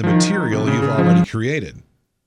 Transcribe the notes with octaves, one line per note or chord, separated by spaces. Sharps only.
F3
D#3
C3
C#3
C#3
F3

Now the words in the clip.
the material you've already created.